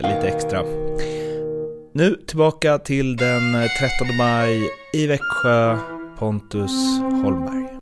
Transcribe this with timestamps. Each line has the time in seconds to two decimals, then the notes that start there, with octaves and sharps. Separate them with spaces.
0.04 D#2 B2 D#3 F5
3.18 F5
3.61 F#5 C7
4.06 A#5
4.40 C#5
5.20 F6
5.65 E3
6.54 C4